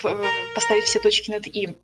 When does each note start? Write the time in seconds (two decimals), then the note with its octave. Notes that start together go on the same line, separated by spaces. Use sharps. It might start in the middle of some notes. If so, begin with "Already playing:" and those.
0.23 A#4
0.60 A#4